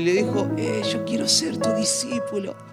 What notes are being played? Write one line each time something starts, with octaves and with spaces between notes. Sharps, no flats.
G#2 E3 B3
B3
C#4
D#4
B4
G#2 E3 C#5
G#2 E3
E5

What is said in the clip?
le dijo, eh, yo quiero ser tu discípulo.